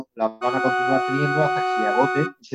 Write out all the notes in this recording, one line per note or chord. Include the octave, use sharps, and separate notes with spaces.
F#4 F#5 D#6 F#6